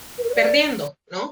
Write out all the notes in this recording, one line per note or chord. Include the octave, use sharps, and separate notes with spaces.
B4
A#4
B4
D5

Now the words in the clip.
perdiendo, ¿no?